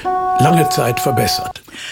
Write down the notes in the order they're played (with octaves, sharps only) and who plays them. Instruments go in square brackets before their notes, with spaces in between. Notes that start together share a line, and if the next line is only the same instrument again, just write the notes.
[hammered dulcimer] F#4